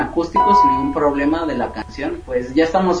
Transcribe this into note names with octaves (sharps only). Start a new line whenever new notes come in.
F#5 B5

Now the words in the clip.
acústico sin ningún problema de la canción, pues ya estamos